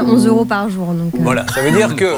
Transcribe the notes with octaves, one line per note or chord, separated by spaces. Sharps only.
B2
B2
A#2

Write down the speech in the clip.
11 euros par jour. Donc, euh, Voilà, ça veut dire